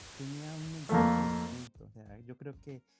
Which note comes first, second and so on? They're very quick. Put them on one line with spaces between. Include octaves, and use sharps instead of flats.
A3 F2 A#3